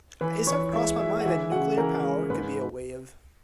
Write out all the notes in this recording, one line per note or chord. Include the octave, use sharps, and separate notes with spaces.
E3 B4 B5
E3 C#5 C#6
G#3 E4 E5
G#3 E4 E5
F#5
E3 E4 E5
C#3 F#4 F#5
E3 A#4 A#5
G#3
G#2 B4 B5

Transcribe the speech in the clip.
it's never crossed my mind that nuclear power could be a way of